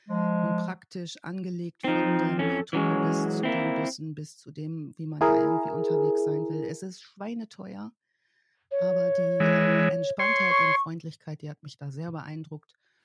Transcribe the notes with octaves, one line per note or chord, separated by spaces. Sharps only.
F3 G#3
F3 C4 D#4
F2 C#4 A4
E3 F#3 G#3 C#4
A#3 C4 E4
E4 G#4 A#4
C#5
E3 G#3
C#5 C6
C#6